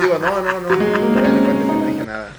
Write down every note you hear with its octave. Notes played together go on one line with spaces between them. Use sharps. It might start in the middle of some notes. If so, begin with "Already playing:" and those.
Already playing: F#3
F#3
G#3
A#3
C4
C#4
C#4
D#4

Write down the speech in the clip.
Digo, no, no, no. Hagan de cuenta que no dije nada.